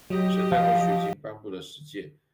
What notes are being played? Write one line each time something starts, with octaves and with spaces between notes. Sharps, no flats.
F#3 G4 D#5
F3 F5